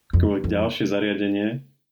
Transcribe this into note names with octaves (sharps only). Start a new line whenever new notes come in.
F2
F2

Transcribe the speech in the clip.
ďalšie zariadenie,